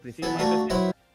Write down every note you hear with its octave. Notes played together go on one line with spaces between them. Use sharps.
E3 B3 E4 A4
A3 A#3 D4 F#4 A4
F#3 E4 B4 C5 E5 F#5